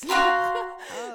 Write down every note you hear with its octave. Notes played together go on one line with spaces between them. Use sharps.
F#4 F5 A#5 C6